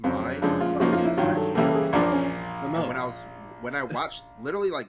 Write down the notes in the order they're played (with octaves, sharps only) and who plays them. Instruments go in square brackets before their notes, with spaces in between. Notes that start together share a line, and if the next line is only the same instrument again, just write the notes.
[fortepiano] F2 C#3 F#3 [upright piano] C4
[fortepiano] F#2 C#3 F3 G#3 [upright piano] D4
[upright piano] F4
[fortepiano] C#3 F3 A#3 D#4 [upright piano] F#4
[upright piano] F4
E4
[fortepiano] G2 D#3 F#3 [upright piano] F4
[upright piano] A4
[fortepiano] C#3 E3 G3 A#3 [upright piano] A4
[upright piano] A4
G#4
[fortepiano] A#1 A#2 F3 A#3 [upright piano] D4
[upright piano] C#4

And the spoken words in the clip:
mind he, Oh, he yeah. respects Leo as a player. The And when I was when I watched literally like